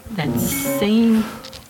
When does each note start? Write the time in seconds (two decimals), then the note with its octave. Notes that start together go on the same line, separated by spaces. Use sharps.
0.23 A1 E2 A#2 C#3
0.37 F#3
0.52 C#4 C#7
0.65 C#3 C4